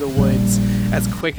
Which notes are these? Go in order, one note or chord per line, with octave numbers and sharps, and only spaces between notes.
A#1 G3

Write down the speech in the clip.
the woods as quick